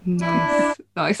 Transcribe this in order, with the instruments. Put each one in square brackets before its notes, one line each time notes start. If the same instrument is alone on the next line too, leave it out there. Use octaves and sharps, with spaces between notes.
[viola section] D4 [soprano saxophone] E4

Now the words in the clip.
Nice, nice.